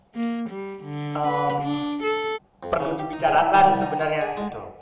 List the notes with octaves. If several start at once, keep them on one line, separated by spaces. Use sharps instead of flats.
A#3
G3
D3
B4
D4
A4
F2
C#3
G4
D#4
G#4
E4
D#3
C2
D#4
F4
G#4
G#3